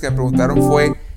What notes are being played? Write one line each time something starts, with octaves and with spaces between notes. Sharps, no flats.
C3
F3 C4
C3 D4 G4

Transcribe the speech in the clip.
que me preguntaron fue